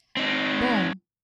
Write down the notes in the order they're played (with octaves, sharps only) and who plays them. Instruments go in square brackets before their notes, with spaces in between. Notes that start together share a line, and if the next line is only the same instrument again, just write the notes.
[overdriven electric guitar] C4 D#4